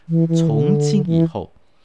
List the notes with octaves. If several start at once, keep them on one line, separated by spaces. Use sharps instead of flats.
E3
E3
D3
E3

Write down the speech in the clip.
从今以后，